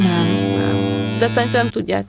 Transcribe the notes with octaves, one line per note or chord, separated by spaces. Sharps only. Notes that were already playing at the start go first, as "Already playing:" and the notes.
Already playing: A2
G2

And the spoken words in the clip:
Nem. Nem. De szerintem tudják,